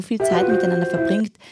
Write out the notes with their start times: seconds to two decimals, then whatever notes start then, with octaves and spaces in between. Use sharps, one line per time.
0.20 G4 E5
0.31 F#4 B4
0.41 F4
0.49 F#4 C5
0.97 E4